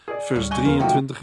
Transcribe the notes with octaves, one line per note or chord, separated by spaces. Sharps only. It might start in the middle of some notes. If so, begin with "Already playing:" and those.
G#4 D5
D2 G3 C#4
D#5 G#5 C#6 F#6 G7
E2 F3 F4 A#4
C3 D#3 F3 F#3 A3 D#4 F#4 G5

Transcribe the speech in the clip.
vers 23